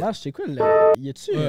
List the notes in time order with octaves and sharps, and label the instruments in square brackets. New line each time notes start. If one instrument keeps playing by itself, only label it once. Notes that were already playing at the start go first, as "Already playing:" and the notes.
[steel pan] A4 [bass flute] D#5